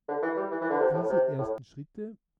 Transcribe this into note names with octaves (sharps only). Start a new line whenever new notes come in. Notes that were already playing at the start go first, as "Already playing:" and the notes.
D3
E3
G3
E3
E3
D3
C3
A2
C3
A2